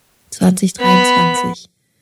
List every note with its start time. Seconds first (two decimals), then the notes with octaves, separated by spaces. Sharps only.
0.80 B3 B5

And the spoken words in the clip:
2023,